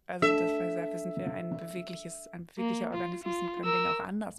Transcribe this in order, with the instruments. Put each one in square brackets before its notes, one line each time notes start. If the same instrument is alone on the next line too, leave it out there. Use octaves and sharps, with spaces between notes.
[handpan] D4 A4 [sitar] E5
[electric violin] A#3
F4
F4
A#4 E6